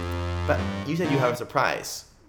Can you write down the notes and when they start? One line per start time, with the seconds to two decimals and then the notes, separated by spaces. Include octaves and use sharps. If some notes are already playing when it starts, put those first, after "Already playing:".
Already playing: F2
0.59 G2
1.04 A#2 D#3